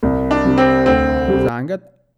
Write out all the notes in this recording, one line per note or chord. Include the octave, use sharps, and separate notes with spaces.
C2
D4
C3 G3
C4
D2 C4
C3 G3